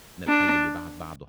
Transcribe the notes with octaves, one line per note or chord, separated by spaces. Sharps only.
D4